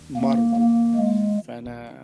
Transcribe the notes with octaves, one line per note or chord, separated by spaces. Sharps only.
A#3
A#3
G#3